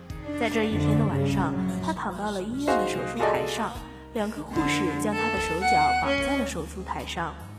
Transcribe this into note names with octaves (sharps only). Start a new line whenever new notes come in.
D4
F2 D3 D4
G2 C#3
F#2 F#3
D#4 F#4 G#4 C5 F5
F4 F#4 G#4 A4 D5 D#5
D3
A4
F#5
C#4